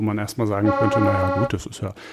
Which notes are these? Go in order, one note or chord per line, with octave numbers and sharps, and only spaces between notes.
C#4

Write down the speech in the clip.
man erstmal sagen könnte, naja gut, das ist ja